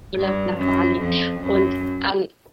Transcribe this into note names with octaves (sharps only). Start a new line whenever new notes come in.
G2
F#2
F2
F#2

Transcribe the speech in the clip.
wir nach Bali. Und am